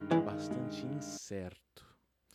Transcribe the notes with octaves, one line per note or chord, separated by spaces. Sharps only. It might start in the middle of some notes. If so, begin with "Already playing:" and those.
Already playing: G2 D#3 G#3
E3 G#3
D#3
G#3